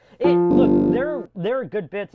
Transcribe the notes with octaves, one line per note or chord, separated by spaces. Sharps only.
F3
G1